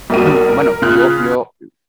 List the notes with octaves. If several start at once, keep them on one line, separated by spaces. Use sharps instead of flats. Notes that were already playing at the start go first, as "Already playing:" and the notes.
B1 G3 A#3 F#4 D#7
A#4
C#3 F4 F6 F#6